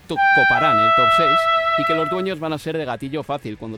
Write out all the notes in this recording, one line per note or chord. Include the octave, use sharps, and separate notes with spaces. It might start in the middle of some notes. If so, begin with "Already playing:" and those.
G5
E5